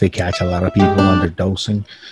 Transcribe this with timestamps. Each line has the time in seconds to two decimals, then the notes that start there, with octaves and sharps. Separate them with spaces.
0.33 E5
0.80 G#3 G4
0.98 D4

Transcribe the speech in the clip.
They catch a lot of people underdosing.